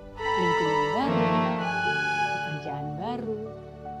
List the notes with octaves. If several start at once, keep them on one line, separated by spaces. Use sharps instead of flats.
A4 A#5 B5
D#3 F3 A3 A#3 A#4
G#5 F#6